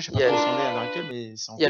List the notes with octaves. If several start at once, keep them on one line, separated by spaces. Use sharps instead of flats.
D4 F4 A#4
B4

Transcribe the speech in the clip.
Je sais pas où c'en est à l'heure actuelle, mais c'est en Il y a